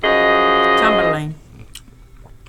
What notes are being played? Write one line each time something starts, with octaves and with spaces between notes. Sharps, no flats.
F#2 F3 G#4 D#5